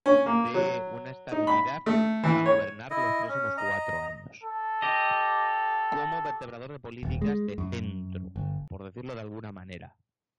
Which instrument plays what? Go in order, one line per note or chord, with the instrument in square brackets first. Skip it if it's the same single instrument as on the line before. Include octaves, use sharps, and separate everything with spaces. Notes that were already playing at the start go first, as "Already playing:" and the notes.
[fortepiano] C#4
A#3
F#3
D#4
B5
A3
E3
C#5
[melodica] E4 D#5
C#4
D#5 A#5
[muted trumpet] A4
[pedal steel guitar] G4 D#5
[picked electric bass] D#1
G#3
F#2
G1